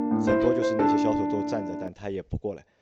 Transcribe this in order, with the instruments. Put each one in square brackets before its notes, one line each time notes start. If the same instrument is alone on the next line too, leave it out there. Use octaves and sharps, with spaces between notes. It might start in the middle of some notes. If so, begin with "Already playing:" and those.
Already playing: [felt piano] A#3 D4
[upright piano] A2
[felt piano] E4 [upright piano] C5
[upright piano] C5
C5
[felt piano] D4 [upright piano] A4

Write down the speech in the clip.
很多就是那些销售都站着，但他也不过来。